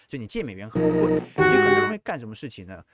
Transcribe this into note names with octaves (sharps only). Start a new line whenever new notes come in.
B1 F3 D#4 A#4
G#1 E2 D#3 F#4 G4
G#2